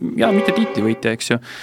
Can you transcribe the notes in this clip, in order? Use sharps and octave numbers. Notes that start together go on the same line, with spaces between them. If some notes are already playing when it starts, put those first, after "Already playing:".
C#4 G4 B4 C#5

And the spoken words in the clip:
Ja mitte tiitlivõitja, eks ju,